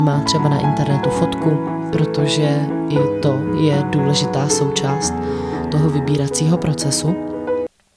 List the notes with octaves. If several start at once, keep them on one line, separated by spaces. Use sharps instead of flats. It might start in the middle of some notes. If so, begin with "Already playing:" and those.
Already playing: C#4 A5
A2
B5
F#3
A2 G#5
F#3
B4
C#4
E3
E3
A3
E3
C#4
E3
G#2 B4
G#2
G#2
F#3
F#3
F#3
C#3 A4
F#3
G#4
E2
C#3
E2
C#3
C#3
B3
E3
D#4
D#4
B3
B4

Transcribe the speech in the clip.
má třeba na internetu fotku, protože i to je důležitá součást toho vybíracího procesu.